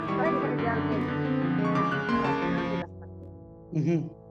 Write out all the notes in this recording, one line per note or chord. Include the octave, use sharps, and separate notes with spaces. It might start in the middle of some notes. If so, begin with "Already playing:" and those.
Already playing: A2 D#3 E4 D6
G3 C#6
B3 D6
D3
F#2
D3
B3
D3
C4
F3
G#3
C#6
C#3 D6
C#3 F#6
A#3 C6
C#3 A5
F3
F3